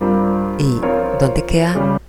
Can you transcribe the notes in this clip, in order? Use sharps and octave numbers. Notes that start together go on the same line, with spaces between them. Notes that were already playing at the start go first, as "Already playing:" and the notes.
Already playing: G2 G3 C4 F4 A#4
F3 C4 F4 A#4 C#5
C#3 G3 C#4